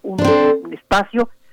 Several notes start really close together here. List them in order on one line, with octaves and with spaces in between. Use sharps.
D4 C5 C4 A4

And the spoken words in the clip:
un, espacio